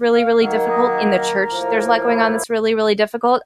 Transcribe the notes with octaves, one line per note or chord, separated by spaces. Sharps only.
F5
D#3 F#3 A#3
D#5
A#4
A2 F3 A#3
E4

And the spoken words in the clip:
really, really difficult. In the church, there's a lot going on that's really, really difficult.